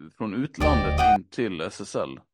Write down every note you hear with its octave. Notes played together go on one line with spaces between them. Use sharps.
D#1 D2 G4 D5 D#5
D#5 F#5 G5